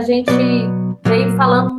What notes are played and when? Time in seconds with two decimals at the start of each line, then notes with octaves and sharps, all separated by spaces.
0.28 B2 F#3 B3 D5
1.05 A#2 F#3 A#3